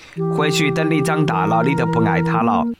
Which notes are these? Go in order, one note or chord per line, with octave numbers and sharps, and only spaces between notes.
E3 G4
A#4
A#3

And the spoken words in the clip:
或许等你长大了，你都不爱他了。